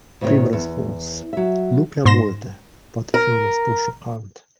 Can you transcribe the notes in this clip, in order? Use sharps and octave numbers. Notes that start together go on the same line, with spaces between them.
D2 A2 C3 D#3 C#5
E2
F#3 E5
G#2 C6 A#6 E7
A#4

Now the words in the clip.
Prim răspuns, nu prea multe, poate fi un răspuns șocant,